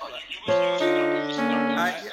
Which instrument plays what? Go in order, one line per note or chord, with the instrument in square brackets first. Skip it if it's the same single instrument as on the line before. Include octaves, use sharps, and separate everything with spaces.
[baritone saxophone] F3 [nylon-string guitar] C#5
[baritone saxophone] D3 [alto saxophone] D#4 [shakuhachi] F4
[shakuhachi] A#3 [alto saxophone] C#4